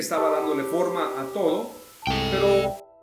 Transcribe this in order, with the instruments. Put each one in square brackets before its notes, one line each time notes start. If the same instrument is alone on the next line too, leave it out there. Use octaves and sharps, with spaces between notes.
[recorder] G4 [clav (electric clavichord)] A4
[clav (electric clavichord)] C2 [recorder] G#3 [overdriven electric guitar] A4 G5